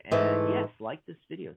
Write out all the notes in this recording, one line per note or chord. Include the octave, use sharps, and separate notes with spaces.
G#2 E3 A3